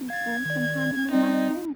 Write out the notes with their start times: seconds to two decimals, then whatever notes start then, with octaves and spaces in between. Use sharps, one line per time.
0.10 F5 G#6 A6
0.46 D#3 D5
1.11 G3 C4 D#4 D5 D#5